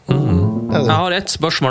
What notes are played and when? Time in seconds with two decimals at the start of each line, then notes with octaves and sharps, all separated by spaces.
0.08 D#3 F#3
0.19 D#3 F#3
0.29 C#3 F3
0.42 A2
0.55 A#2
0.69 A2 C3